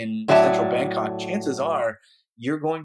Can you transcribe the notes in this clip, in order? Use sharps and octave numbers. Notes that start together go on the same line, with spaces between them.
A2 F#3 D5 E5 G#5 A5